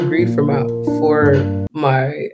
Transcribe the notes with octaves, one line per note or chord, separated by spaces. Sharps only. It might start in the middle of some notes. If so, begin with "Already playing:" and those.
Already playing: F3
A#2
A#3
D4
G2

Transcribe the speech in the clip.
grief for my for my